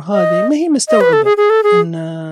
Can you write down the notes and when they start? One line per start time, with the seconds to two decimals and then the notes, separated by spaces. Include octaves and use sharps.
0.13 D#5
0.88 D#5
1.01 B4
1.13 A4
1.25 G#4
1.37 G#4
1.50 A4
1.63 G#4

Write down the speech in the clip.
هذه ما هي مستوعبة إن